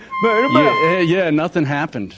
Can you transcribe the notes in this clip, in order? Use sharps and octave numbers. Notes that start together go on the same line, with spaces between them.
C6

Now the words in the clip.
beta, yeah, yeah, nothing happened.